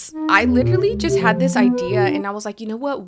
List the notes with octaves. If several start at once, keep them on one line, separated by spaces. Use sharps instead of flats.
D#4
E2
A#2
C3
C#2
C3
F3
F3
B3
B4
B2
D4